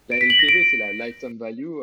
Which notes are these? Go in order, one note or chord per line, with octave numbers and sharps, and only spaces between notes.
D7
B6
F#7
A#6
D7